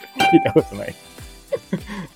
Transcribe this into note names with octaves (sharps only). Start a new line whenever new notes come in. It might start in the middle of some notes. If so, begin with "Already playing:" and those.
G5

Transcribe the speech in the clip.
聞いたことない。